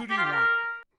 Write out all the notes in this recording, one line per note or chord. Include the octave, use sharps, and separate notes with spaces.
G4
F4
G4
A#4